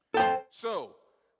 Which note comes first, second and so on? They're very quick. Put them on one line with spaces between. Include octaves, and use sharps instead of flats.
A4 G5 C5